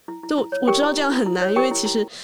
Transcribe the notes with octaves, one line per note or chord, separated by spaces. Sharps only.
E4
E4
E4
C#5
G4 A#4 G5
E4
E4
E4
E4
C#5
G4 A#4 G5
E4
E4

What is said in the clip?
就我知道这样很难，因为其实